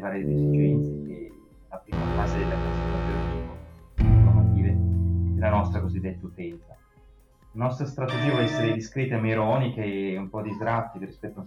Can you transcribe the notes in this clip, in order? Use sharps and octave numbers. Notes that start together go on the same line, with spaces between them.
D2
A#1 E2
F2 A2
D3 D#4 D5 E5 A#5 D6 A6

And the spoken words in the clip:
varie esigenze che la prima fase della customer journey sono informative della nostra cosiddetta utenza. La nostra strategia vuole essere discreta ma ironica e un po' disruptive rispetto a un